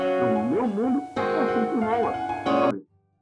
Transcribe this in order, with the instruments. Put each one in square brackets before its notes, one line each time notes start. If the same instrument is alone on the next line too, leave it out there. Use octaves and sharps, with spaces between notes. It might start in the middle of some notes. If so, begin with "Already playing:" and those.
Already playing: [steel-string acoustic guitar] F#3 C#4 F#4 [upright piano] F5
[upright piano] F#5
G#5
F#5
[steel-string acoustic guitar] D#3 G#3 C4 F#4 [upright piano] G#5
[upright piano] F#5
F5
F#5
G#5
F#5
G#5
[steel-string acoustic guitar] A#2 G#3 C#4 [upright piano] F#5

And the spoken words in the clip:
No meu mundo, é assim que rola. Sabe?